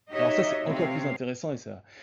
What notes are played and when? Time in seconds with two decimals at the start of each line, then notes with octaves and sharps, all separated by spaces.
0.12 D#4 F#4 G4 C#5 D#5 E5
0.63 C3 C4 C#5 F5